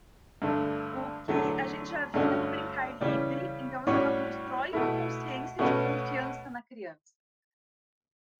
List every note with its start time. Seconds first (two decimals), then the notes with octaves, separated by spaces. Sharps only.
0.42 G2 D3 A3
1.28 E2 D3 F#3 A3
2.14 G2 D3 A3 C#4 F#4
3.01 C#3 E3 G3 C#4
3.87 A2 G3 C#4 F#4 C#5
4.73 B2 A3 E4
5.59 B2 A3 C#4 F#4 B4